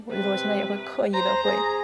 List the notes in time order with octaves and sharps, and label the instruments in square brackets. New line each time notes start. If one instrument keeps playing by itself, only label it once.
[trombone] C3 [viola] B4
[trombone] C5 [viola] A#5
[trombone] G#4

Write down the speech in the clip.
我觉得我现在也会刻意的会